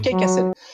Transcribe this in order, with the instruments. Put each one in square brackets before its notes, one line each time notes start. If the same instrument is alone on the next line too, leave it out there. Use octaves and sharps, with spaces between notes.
[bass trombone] F#3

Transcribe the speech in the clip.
que hay que hacer.